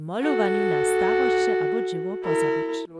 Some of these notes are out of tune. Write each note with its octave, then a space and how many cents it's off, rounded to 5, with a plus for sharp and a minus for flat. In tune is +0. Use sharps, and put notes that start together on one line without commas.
F#4 +0 A4 -5
E4 +0 A#4 -35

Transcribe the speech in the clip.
molowaniu na starosze albo dzieło pozabyć.